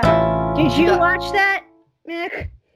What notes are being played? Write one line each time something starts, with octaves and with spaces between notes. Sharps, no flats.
A1 C3 C#4 E4 F4 A4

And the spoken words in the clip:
about that. Did you got- watch that, Nick?